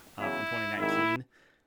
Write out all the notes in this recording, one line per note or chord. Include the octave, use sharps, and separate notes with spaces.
E2 C#3 F#3 E4
G#1 G#2 D#3 E4